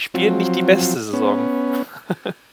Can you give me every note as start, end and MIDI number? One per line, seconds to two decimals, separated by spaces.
0.14 0.94 53
0.14 0.94 54
0.14 0.94 60
1.13 1.82 59
1.13 1.82 61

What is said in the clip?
spielen nicht die beste Saison.